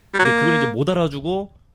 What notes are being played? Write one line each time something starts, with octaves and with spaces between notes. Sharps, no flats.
G3
F#3
A#3